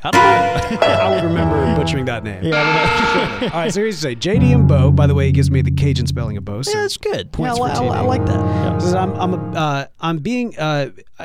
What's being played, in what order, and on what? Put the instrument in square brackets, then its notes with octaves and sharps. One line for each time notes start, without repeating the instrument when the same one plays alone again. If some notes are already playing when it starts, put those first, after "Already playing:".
[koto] F4 A#4 B4
[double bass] G2 [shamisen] E5
[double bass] E2 E3
[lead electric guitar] A#3 A4
[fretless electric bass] F2 C#3 F#3
[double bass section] F#2 A2 D3 D#3 F3 G#3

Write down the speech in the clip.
I don't know. I, I would remember butchering that name. yeah, I don't know. Surely. All right, so here's to say JD and Bo. By the way, he gives me the Cajun spelling of Bo. So Yeah, that's good. Points yeah, for I, li- I TD. like that. Yeah. Says I'm I'm a uh, I'm being uh,